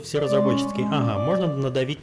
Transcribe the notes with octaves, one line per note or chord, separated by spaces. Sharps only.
D5
G#3
C#4
G#3
G#3
C#4
D5
D5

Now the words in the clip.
все разработчики, ага, можно надавить